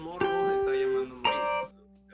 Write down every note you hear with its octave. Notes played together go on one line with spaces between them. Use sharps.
G4 G5
C5 D5 A#5